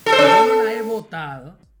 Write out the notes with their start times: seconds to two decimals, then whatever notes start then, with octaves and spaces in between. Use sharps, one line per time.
0.06 A4
0.12 C5
0.19 C#4
0.25 A4